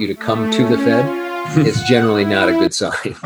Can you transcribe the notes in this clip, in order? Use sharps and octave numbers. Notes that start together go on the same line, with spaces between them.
A3
C#4
F4
F#5
E4